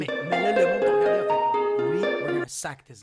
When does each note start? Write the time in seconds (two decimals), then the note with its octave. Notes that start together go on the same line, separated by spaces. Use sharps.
0.08 D5
0.32 F5
0.56 C5
0.82 G#4
1.06 D#5
1.30 A#5
1.54 G#4
1.79 F4
2.03 D5
2.28 F4